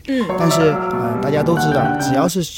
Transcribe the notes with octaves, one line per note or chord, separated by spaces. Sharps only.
C6
F#3 C#5 C#6
D5 D6
E1 E5 E6
F5 F6
F#3
B2
G3
D#2
D#2 F#5 F#6
G5 G6
D3
F#5 F#6
C#3 G5 G6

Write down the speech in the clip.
嗯，但是，呃，大家都知道，只要是